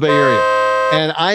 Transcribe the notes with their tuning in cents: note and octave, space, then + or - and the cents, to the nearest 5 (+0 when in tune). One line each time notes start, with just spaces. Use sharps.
C5 +0 D#5 +35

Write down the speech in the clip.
Bay area. And I